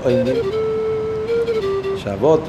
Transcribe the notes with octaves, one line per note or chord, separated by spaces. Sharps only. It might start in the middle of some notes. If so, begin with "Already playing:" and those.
C5
C5
A#4
G4
A4
A#4
A#4
A4
G4
G4